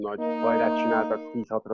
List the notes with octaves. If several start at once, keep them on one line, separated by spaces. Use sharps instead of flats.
A#3 D#4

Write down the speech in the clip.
nagy hajrát csináltak, 10-6-ra